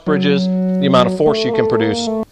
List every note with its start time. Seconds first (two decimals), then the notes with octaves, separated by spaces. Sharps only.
0.07 F#3
1.26 A3
1.49 A#3
1.54 A3
1.80 A#3
2.07 A3